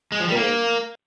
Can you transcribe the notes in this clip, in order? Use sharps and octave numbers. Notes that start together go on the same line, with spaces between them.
G#3
F3
G3
A#3